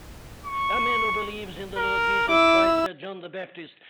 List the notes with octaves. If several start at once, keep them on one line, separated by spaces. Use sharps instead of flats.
C#6
A#4
E4 D6 E6